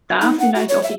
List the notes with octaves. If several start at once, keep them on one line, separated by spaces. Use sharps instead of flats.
D#4
F#5
F#4
C#5
E5